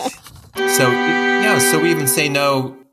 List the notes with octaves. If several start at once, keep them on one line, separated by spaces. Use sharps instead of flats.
B3 G4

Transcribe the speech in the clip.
so, yeah, so we even say no